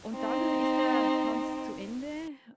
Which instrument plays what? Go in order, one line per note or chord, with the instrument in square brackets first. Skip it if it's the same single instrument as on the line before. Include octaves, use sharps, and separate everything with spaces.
[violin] C4 D#4